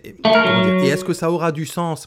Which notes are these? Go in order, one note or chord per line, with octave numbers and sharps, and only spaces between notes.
A3
A#4
F#3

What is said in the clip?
comment dire Et est-ce que ça aura du sens?